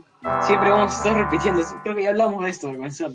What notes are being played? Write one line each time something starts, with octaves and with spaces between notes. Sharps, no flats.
E2 C3 G3 E5
D2 D3 G3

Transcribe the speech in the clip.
Siempre vamos a estar repitiendo. Creo que ya hablamos de esto ¿no?